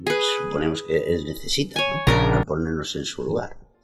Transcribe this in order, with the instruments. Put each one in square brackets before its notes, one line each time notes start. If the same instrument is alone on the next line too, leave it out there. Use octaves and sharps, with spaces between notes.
[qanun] G#4 B4
C#5 G#5
[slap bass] A#1 C#3 [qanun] D4 A#4 A#5